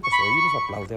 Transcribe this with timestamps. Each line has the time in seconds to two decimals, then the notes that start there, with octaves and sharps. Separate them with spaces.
0.04 C#6
0.13 B5
0.21 C#6